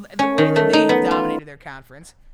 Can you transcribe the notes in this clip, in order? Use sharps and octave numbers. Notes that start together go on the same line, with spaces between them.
C#4
D#3
A3
D#4
B3
F4